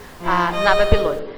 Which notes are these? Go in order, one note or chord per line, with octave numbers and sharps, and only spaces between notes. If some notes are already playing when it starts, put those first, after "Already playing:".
F3 E4
D#5